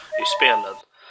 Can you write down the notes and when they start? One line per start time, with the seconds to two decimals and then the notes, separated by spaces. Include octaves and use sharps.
0.12 D#5
0.21 B5
0.30 D5
0.39 A5